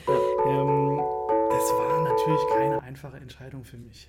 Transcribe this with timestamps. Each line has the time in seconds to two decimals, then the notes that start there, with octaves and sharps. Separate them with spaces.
0.07 F#4 A4 B4 C#5 B5
0.38 A4 A5
0.68 A4 A5
0.98 F#5
1.29 E4 A4 C#5 A5
1.50 B4 B5
1.70 B4 B5
1.90 B4 B5
2.10 A4 A5
2.30 B4 B5
2.51 E4 A4 C#5 A5